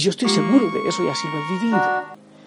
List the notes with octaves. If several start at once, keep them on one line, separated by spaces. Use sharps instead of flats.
G#3 A#3 F4 G4 C#6
A#4
D4 F#4 A#5